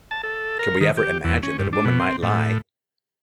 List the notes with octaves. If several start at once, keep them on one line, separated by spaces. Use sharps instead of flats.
A5
A4
A#4
D#3
G4
E2
C#4
G2
D4
B2
C4
A2